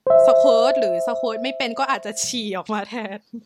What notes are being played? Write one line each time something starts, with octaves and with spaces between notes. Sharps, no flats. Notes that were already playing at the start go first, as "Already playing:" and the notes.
C5 E5